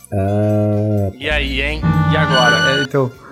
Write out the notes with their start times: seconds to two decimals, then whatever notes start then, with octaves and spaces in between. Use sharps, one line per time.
1.30 A#1
1.83 F#2 D#3 E3 A3 D4
2.31 F#6 G6